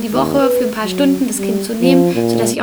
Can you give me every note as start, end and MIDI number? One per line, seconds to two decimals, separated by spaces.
0.12 0.39 39
0.40 0.68 71
0.83 1.18 54
1.38 1.64 55
1.82 2.09 53
2.15 2.50 46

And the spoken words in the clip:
die Woche für ein paar Stunden das Kind zu nehmen, sodass ich